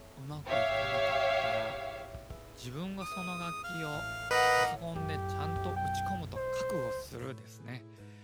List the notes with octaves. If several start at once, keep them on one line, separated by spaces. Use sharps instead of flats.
G4 C#5 E5 F5
D#6
F5
A#3 D#4 B4 D#5 F#5
F#2 G4
G5
C5